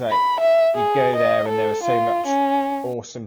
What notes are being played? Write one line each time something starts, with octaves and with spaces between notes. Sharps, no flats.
B5
E5
G#4
D#5
A4
F4
C#4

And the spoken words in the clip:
like you'd go there and there was so much awesome